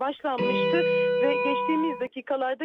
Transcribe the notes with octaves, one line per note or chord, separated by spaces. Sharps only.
E3 G3 B4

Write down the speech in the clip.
başlanmıştı ve geçtiğimiz dakikalarda